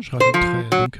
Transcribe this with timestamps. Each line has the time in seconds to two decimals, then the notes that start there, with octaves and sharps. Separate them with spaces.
0.20 C5
0.34 F3
0.72 F#3